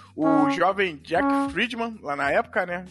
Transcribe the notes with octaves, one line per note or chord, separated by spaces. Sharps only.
C#4
C#4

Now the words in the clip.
o jovem Jack Friedman, lá na época, né?